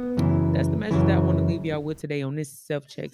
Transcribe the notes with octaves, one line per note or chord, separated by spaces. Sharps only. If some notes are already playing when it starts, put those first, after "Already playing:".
Already playing: B3
F#2 C#3 E3
F#2 C#3 E3